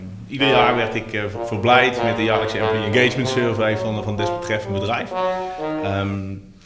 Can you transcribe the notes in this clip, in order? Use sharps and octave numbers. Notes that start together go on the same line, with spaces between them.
A2
A#2
B2
A#2
A2
A2
G#2
C3
F#3
F3
G3
F#3
D#3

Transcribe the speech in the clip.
ieder jaar werd ik verblijd met de jaarlijkse Employee Engagement Survey van, van desbetreffend bedrijf. Um,